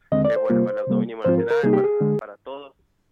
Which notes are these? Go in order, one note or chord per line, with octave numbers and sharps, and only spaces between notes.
D#2 D3 G#3 C4 D#5
D5
C5
C3 G3 A#3 F4
C3 G3 A#3
G#2 F3 C4 F4 C5
A#4
A#4
C3 G3 A#3 D#4 G#4
G4
G#4
D3 G#3